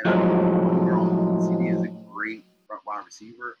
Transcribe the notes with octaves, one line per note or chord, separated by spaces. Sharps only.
A2 F3 F#3 G#3